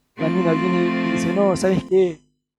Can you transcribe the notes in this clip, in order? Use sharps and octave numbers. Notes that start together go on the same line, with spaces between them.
F3 A3 C4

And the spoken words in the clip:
la mina viene y dice, no, ¿sabes qué?